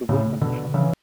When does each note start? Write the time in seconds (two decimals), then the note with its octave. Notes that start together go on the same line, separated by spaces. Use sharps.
0.09 A2 C#3
0.41 B2 D3
0.74 C#3 E3